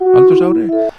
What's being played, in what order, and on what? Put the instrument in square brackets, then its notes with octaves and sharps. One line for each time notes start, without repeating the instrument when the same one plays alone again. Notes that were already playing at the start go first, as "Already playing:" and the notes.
Already playing: [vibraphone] F#4 F#5
E4
A4 E5